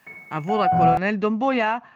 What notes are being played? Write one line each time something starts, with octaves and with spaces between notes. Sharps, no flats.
C#7
F#5
E1